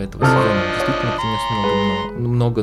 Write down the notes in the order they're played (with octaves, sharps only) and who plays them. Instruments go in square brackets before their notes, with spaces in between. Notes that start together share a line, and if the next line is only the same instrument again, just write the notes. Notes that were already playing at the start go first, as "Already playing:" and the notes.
[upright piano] C3 A4 F6 [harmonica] F3 D4 D#5
[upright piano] C5 C#6
C#5
[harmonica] A#5 C6
[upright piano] G#3 B4